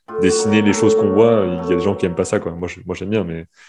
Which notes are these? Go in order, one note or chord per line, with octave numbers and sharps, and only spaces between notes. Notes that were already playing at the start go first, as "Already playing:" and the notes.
A2 F4
F#4
F#3 A#3
F#4
A2 A4
F#3 A#3 C#5
B2
F#3 A3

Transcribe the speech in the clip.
dessiner les choses qu'on voit, il y a des gens qui n'aiment pas ça. Quoi. Moi, moi j'aime bien, mais